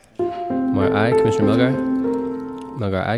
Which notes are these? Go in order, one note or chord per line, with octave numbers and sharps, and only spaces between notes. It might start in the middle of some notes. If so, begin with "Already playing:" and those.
F4
C4
A4
A4
C4
C4
A#4